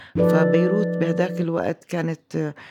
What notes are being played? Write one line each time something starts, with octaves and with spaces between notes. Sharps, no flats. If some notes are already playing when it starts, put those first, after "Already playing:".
F3 D#4 A4 B4 D5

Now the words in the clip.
فبيروت بهداك الوقت كانت